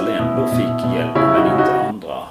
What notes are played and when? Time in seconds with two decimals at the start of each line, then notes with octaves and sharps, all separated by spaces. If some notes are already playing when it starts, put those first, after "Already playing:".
Already playing: C#4 E4
0.19 B2
0.52 B2
0.83 B2
1.15 C#3 C#4 E4
1.37 D#4 F#4
1.47 C#3
1.58 D#4 F#4